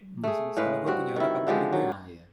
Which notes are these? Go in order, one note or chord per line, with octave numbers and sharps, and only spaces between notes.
A3 G#4
A2 G#3 B4 F5
G2 C4 F#4
D#3 E4
D3 F3 G#3 G4
F#3